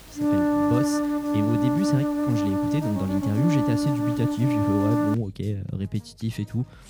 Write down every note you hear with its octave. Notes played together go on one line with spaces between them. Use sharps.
D4
D4
D#4
C#4
D4
C#4
D4
D4